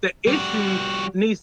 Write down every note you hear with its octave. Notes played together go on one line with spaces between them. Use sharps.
G3 F#4